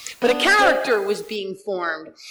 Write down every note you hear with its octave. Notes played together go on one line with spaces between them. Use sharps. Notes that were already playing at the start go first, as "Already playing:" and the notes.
B3 D4
C#4 C5 D5
G#5